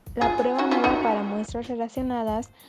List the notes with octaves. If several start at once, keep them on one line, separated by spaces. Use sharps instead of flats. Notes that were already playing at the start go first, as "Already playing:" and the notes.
F4 G#4
D#4 F#4
C#4 F4
D#4 F#4